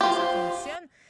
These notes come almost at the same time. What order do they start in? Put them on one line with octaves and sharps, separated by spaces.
G4 F4 C5